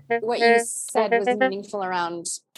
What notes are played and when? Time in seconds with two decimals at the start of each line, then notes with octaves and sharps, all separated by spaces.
0.10 A#3
0.40 A#3
0.97 A3
1.11 A#3
1.26 B3
1.41 C4